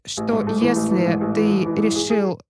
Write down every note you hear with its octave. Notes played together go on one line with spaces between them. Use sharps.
A1
G#2
A3
E3
A1
E3
G#2
A1
E3
E3
E3
E3
G#4
G#4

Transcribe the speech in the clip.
что если ты решил,